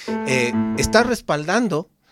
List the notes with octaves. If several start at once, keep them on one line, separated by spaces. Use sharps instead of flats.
A3
A3
A2
A3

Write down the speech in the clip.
eh, está respaldando